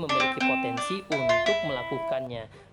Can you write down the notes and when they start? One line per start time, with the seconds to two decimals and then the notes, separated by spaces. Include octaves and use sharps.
0.09 D4
0.20 C4
0.40 C4
0.77 D4
1.12 E4
1.29 F4
1.46 E4